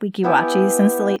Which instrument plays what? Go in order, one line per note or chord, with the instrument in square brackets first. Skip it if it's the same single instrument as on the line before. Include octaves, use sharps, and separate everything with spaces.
[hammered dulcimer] B3 E4 G4 G#5